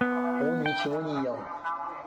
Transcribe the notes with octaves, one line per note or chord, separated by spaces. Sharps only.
B3
G5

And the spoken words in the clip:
он ничего не ел.